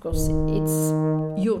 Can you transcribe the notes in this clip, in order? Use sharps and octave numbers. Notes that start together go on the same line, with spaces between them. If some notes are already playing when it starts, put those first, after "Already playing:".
D#3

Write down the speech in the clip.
course, it's your